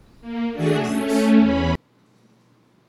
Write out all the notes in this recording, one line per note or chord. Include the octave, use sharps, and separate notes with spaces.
A#3
A3 D4 F#4 G#4
A3 C#4
E2 C#4 B5